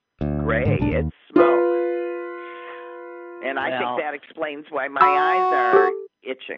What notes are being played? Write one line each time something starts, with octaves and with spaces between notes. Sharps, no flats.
D2
G#2 D3
C2 A2 D4
D#2
F4 B4
F#4 B5 E6
G4 A4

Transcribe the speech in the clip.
gray. It's smoke. And I Well- think that explains why my eyes are itching.